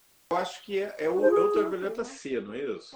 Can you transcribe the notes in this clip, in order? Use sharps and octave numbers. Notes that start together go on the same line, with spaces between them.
F#4
C5
G#4